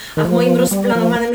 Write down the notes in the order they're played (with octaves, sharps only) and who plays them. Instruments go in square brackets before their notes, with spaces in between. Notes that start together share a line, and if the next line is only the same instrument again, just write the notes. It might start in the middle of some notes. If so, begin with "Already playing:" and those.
[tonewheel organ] D#3
F3
G3
F3